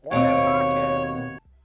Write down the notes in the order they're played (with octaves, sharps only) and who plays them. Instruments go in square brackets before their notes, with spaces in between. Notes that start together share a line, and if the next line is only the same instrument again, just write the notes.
[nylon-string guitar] D#2 B2 C4 [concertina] C#5